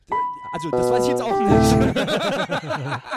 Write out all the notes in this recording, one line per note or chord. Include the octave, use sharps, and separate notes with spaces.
B5
B2
G4
D1 C3 A3